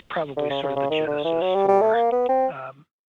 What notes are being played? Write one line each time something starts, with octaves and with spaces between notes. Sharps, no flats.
D3
C#3
C#3
C#3
D#3
D3
E3
F#3
G3
G3
A3
A#3
B3
C4